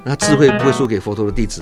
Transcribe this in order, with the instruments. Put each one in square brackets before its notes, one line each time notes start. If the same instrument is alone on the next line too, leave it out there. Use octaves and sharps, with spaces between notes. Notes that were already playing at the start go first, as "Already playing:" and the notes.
[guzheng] B2 [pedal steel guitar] G#3
[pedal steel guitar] G#3
[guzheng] F#3 B3 F#4 B4 [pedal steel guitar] A3